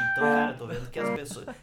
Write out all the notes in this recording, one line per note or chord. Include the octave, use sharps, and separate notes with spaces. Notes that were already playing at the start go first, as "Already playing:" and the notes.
Already playing: G5
D3 A#3
A#2 G3 A#3